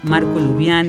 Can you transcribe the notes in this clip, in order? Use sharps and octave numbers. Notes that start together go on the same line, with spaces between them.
D#3 G#3 D#4 G#4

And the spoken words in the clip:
Marco Lubián.